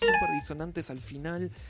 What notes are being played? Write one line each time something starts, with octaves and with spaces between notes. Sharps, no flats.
A#4
A5
G#5